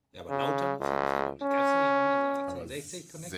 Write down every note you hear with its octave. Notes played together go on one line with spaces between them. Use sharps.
C#3
C#2
C#4